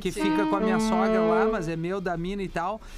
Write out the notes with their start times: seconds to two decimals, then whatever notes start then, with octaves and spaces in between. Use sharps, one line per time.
0.18 D#4
0.59 A3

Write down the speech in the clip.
que fica com a minha sogra lá, mas é meu, da mina e tal.